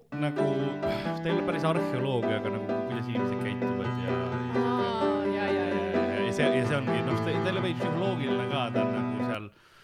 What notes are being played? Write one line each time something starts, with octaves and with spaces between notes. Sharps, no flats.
D3
G3 E4 G4
D3
G3 E4 G4
E3
G3 D4 G4
E3
G3 D4 G4
G3
B3 E4 G4
G3
B3 E4 G4
B2
G3 B3
B2
G3 B3
B2
B3 G4
B2
B3 G4
G3
D4 G4
G3
D4 G4
G3
B3 E4 G4
G3
B3 E4 G4
A2
E3 A3 G4
A2
E3 A3 G4
B2
G3 B3 G4
B2
G3 B3 G4
B2
G3 B3 E4
B2
B3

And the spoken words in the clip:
nagu ta ei ole päris arheoloogia, aga nagu kuidas inimesed käituvad ja, ja Aa, siukene ja, ja, ja, ja, ja see, ja see ongi noh, ta ei ole veits psühholoogiline ka, ta on nagu seal